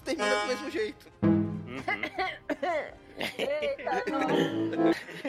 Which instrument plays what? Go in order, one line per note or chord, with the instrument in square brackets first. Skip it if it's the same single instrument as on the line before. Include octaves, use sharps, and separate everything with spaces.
[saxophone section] G#3
[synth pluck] G#2 E3 G#3
[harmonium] B4
C#4 D#4
D#3 E3 G3 C#4
A2
E3 A3 C4 E4 F4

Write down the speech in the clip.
e termina do mesmo jeito. Uhum. Eita, nossa.